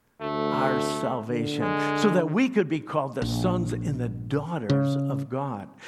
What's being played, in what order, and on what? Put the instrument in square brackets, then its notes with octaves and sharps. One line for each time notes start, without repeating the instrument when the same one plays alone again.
[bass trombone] D2 [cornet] A3
[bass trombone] D3
[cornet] G#3
[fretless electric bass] A#1
C#3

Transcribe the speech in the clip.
our salvation so that we could be called the sons and the daughters of God.